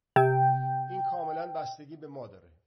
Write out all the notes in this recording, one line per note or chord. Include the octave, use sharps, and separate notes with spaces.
C3 G5